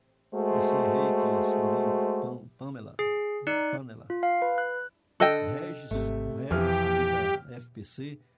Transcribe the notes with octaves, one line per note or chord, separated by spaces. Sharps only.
G#3 A3 F#4 C5
G#4 C7
D#4 D5 F#6 C#7
F4
F5
B4
F#6
D3 A4 D#5 G5 E6 F#6
G#1 C3 A3
F2 E3 F3 G4 F6